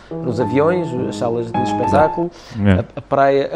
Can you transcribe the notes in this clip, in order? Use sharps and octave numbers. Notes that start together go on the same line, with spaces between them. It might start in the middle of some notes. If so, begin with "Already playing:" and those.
E3
G2 A5
E3
G#2
F3
G#2 G#5
G#5
F3 A5
A5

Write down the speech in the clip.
os aviões, as salas de espetáculo, a, a praia.